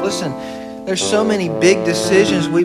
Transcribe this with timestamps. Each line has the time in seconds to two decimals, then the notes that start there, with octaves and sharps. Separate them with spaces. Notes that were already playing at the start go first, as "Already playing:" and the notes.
Already playing: F3 C4 D4 E4
0.10 A3
1.01 G2 G3
1.46 A2
1.93 F3
2.04 F3
2.15 E3
2.27 D3
2.39 E3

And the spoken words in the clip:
Listen, there's so many big decisions we